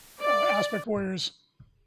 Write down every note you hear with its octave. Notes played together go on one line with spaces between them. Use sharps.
D5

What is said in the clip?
uh, aspect warriors,